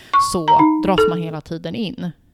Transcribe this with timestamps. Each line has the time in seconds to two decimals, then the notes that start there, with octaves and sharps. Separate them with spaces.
0.14 C#6
0.48 A#5
0.59 D#4
0.98 A4